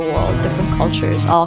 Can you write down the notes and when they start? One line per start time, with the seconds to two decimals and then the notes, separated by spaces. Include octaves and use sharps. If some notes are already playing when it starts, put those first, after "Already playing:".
Already playing: E3
0.16 G#2
0.28 B2
0.38 C3
0.49 D#3
0.60 A2
0.71 A2
0.81 G#2
1.14 D3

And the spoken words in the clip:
world, different cultures, all